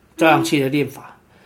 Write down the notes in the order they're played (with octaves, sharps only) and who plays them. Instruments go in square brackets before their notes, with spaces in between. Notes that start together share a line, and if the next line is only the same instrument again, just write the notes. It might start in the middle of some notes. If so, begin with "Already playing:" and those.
[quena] E4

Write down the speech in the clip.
朝阳气的练法，